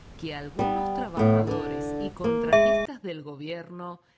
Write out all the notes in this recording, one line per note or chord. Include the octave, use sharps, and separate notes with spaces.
G3 B3
A2 B3
D3 D4
A#3
G#3 E5